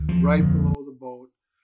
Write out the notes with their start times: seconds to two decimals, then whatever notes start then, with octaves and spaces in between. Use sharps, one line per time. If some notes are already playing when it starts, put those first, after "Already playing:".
Already playing: D#2
0.09 F3
0.39 F2 D3